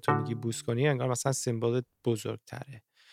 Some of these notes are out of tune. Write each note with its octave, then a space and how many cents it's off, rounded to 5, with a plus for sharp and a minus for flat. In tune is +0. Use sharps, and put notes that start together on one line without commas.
D3 -5 F#4 +0